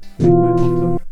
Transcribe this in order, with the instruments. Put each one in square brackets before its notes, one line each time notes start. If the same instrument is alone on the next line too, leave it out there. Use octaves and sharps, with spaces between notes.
[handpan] B2 E3 B3 F4